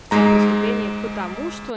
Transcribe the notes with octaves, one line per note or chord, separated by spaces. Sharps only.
G#2 G#3 A#5